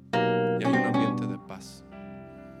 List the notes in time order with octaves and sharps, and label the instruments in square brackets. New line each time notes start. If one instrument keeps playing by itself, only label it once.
[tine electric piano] B2 F#3 B3 D#4 G4 [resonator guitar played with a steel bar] A#3
[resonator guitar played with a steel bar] C#4
[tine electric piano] B2 G3 B3 D4 [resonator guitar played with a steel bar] C4
[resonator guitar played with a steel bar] C#4